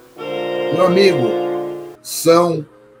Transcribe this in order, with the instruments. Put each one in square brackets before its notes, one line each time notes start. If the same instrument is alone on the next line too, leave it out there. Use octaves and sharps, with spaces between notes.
[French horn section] D3 G#3 F4 [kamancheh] A#4 C5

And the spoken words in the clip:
Meu amigo, são